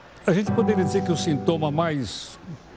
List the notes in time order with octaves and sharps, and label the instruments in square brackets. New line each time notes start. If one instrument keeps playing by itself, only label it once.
[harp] G2 B2 G3